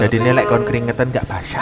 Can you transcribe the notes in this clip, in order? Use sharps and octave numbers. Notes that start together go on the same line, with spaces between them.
F4
F3
G#3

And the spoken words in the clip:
Jadi nelek kon keringetan gak basah.